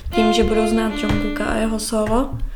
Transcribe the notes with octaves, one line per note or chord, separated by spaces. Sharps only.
F4
F4
D4